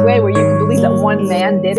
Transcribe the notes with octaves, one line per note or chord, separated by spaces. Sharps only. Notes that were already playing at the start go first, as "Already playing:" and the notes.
Already playing: G#2 G3 C#5
D#3 C#5
A#3
G3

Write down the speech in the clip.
way where you could believe that one man did